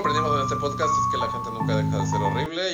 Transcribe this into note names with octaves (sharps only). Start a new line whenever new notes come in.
C2 A#2 F#3 B3 C6
D6
D6
C#6
A5
G#2 D#3 G#3 C4 A5
A5
A#5
A5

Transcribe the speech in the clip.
aprendimos en este podcast es que la gente nunca deja de ser horrible